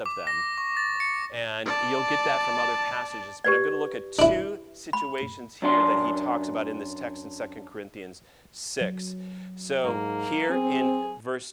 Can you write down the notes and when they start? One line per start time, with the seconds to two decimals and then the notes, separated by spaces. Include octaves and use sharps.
0.06 D6
0.27 A#6
0.58 C#6
0.77 A6
1.00 C#7
1.65 D5 A5
3.44 G4 B4 D5
4.19 D4 E4
4.93 B5
5.62 F#2 D4 E4 C6
8.81 F#3
9.84 G#2 A#3
10.50 C4 G#4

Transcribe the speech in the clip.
of them. And you'll get that from other passages. But I'm going to look at two situations here that he talks about in this text in 2 Corinthians 6. So here in verse